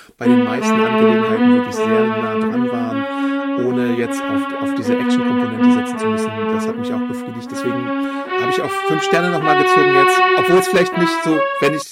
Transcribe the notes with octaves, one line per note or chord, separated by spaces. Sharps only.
B3
A3
B3
A3
B3
C#4
B3
C#4
B3
B3
A3
B3
C#4
F#4
G4
F#4
E4
C#5